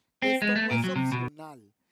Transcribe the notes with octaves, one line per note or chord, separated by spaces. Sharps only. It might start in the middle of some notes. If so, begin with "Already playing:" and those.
C4
G#3
A3
A#2
F#3
C3
B2